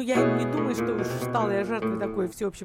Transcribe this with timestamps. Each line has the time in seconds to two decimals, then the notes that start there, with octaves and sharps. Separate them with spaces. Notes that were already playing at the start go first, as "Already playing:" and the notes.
0.15 B2 B3 E4 G#4 C#5
0.57 A2
0.78 A#2
0.99 B2
1.10 C3
1.21 B2
1.40 A#2
1.82 A2
2.03 A2